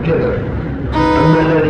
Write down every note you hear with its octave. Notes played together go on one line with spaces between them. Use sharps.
D#4 B4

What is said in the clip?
كذا اما الذي